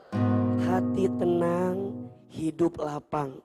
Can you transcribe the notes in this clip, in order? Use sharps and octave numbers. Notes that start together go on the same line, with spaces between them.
G#2 B2 D#3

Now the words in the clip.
Hati tenang, hidup lapang.